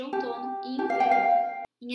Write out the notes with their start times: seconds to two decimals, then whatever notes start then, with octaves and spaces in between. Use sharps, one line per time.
0.13 G4
0.79 G4
0.90 F5
1.00 G5
1.11 F5